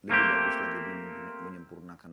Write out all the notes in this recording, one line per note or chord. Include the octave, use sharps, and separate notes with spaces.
A3 A#3 C4 G4